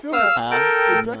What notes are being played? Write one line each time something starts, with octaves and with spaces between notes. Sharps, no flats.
F5 E6 F6
A4 A#4 G5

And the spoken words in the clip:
filme- Ah, O pior não.